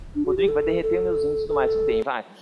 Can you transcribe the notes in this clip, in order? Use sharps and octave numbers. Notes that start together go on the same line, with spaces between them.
D4
F#4
G4
A4
A4
A4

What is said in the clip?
Rodrigo, vai derreter meus rins e tudo mais. Tudo bem, vai.